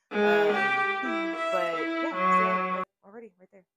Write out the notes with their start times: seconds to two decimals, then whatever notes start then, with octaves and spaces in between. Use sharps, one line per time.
0.12 G#3
0.52 G4
1.04 E4
1.36 E5
1.76 E4
2.14 F#3